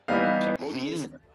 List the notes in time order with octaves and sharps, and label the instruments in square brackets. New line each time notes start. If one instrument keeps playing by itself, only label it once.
[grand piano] E3 G3 B3 D#4 F5